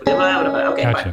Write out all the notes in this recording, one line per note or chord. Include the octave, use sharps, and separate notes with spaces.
C#4